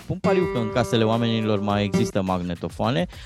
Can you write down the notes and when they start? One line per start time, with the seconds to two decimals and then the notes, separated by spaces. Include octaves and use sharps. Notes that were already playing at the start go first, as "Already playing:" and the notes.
0.24 G3
1.94 G3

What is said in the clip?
Pun pariu că în casele oamenilor mai există magnetofoane.